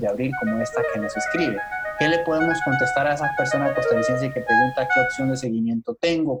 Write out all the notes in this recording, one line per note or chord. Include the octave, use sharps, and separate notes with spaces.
F#5
D#5
D#5
A#4
D#5
C#5
D#5
F#5
D#5
F#5
G#5
F#5
D#5
G#5
F#5
G#5
F#5
F#5
F#5
G#5
F#5
D#5
C#5
D#5
A#4
D#5
G#5
F#5